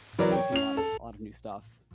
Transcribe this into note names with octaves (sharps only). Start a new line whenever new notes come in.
E3 F#3 A#4 B4 D5
C#5 G5
C#4 F7
A4